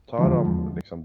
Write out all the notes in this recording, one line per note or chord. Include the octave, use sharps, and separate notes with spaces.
E2 D3 F3 G#3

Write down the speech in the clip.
ta dem liksom.